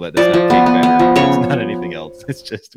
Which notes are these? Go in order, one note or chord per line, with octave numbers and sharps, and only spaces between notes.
F3 D5
F3
B3
B3
B3
F3
C#3 C#5